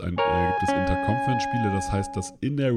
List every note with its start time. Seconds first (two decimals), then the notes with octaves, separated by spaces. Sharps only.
0.18 A#4 C#5 G#5
0.68 C#4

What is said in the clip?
ein, äh, gibt es Interconference-Spiele. Das heißt, dass in der